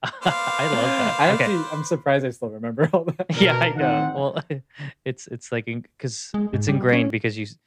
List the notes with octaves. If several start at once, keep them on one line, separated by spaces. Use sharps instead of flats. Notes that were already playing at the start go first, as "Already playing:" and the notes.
B4 C5 D5 F5
B2 D4 A#4
A1 D#3 C4 D#4 F#5
G#3
G#2
G3
C#4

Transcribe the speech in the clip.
I love that. I okay. actually, I'm surprised I still remember all that. yeah, I know. Well, it's it's like because it's ingrained because you